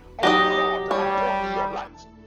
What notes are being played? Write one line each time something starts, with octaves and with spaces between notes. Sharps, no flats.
F#3 D#4 G4 D#5
G3 C#5